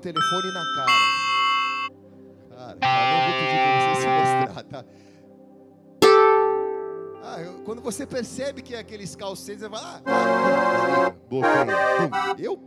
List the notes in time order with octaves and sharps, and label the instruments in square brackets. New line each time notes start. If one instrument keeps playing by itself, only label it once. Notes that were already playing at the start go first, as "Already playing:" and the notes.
[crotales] E6 G6
C#6 C7 E7 F#7
[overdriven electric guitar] C4 G4
[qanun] G4 A4
[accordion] A#2 F#3 C#4 C5 C6
D#4 F4 G#4 A#4 C#5 G5
G4 C5 D5 D#5
G4 F#5 B5 E6